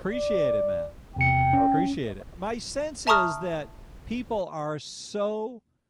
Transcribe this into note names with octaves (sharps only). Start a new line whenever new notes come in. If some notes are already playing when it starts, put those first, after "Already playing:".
D5
E2 C3 G5 C#7
C#4
E5 A5 A#5 C#6 D#6 F6